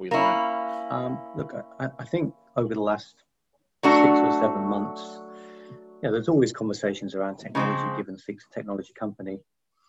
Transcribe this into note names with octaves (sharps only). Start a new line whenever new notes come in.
A#3 C#4 E4
F#3 A3 D4 F#4
C#3 F3 G#3 C4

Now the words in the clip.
we learned? Um, look, I, I think over the last six or seven months, you know, there's always conversations around technology, given Seek's Technology Company,